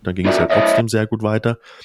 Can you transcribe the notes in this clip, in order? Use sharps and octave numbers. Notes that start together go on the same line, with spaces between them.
D4 F4 F#4 A#4 D5 E5
E4 C5 C#5 D#5 E5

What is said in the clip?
Da ging es ja trotzdem sehr gut weiter.